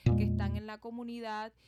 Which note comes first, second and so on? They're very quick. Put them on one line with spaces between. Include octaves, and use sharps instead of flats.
A#2 E2 G#3